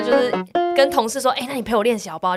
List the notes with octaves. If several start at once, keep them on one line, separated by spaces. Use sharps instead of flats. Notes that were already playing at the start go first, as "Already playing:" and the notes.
Already playing: G#3 D#4
C#4 C#5
F#3 F#4
F4